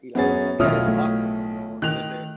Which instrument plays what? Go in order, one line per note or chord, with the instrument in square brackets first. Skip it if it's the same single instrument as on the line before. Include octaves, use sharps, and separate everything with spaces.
[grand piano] F#2 C#4 A6 [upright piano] B3 G#4
[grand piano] B1 A2 D#3 [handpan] F4 C#5 E5 [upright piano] D#6 F6
[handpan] A3
[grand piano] D#3 [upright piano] F#6 F7